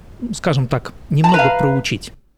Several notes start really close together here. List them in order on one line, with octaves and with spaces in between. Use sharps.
A5 A#5 B4 F5